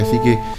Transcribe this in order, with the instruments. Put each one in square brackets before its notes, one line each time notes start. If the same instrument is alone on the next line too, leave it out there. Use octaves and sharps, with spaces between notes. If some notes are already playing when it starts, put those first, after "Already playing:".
Already playing: [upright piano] A3 A4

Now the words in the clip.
Así que